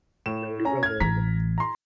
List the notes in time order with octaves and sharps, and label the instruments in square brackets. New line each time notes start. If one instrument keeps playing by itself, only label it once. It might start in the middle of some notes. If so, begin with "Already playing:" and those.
[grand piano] A2 E7
C#4 G#5 A#5
F6 G#6
[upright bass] A1 E3 [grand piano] A#5 B6
[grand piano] A#5 C6